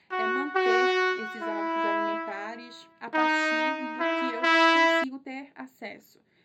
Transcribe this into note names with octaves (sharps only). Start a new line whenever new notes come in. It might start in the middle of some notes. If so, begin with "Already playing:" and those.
F#4
F#4
E4
D#4
E4
E4